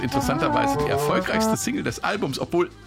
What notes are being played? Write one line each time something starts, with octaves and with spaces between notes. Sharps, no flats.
C#4
B3
E4
D4
C#4
D3
C#3
D3
F#3
A3